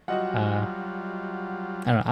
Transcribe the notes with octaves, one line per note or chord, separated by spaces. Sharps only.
F#3 G3 F4 F#4 D#5 F#5